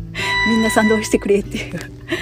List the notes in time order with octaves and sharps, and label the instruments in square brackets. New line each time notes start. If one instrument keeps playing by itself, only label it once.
[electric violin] B5 B6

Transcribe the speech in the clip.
みんな賛同してくれっていう